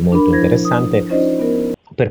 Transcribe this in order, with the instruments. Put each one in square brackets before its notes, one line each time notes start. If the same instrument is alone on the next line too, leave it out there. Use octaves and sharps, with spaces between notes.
[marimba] D4 A#4 B5
F3 E4 C5 G#6 A#6
D#6
C#4 D#4 F4 C5 D5 D#5
B3 A#4